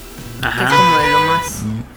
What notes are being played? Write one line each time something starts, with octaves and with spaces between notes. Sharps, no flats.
B4
B4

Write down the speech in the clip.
que es Ajá, como de lo más.